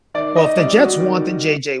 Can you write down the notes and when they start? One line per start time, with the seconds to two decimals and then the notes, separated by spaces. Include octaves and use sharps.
0.14 D#3 D5
0.36 D#5
0.57 G3 C4 D5
0.79 F#4
1.00 D#3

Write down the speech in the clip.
well, if the Jets wanted J.J.